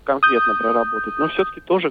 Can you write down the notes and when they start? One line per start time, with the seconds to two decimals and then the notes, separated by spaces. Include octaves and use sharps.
0.23 D#6 G6